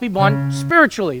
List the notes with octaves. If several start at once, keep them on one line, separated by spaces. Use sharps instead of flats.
C#3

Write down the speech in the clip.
be born spiritually.